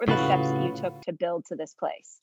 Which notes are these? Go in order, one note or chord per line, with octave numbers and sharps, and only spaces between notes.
A2 C#3 F4 F#4 B4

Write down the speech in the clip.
were the steps that you took to build to this place.